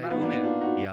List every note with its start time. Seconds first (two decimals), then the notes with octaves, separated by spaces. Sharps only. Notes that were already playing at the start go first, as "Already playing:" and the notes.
0.03 F4
0.10 B3 D#4
0.21 A#3 D4
0.32 B3 D#4
0.43 D4 F4
0.61 D#4 F#4